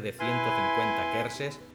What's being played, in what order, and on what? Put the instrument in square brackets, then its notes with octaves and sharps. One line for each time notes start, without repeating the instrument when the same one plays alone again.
[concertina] E4 B4 G#5 C6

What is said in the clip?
de 150 kerses,